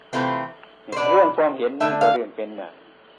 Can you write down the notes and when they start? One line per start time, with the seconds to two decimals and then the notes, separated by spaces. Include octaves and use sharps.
0.13 C3 E3 A3 C4 F4
0.92 C5
0.97 B2 B3 D4 D5
1.80 D3 A3 D4 E5
2.01 F5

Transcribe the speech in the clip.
เนี่ยเรื่องความเห็นนี่ก็เรื่องเป็นอะ